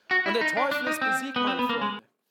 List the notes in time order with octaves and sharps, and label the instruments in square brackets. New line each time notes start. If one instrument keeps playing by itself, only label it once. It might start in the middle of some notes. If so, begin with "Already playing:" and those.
[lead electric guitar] F#4
E4
D#4
D4
D4
D#4
C4
B3
C4
B3
A#3
G#3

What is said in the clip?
Und der Teufel ist besiegt, meine Freunde.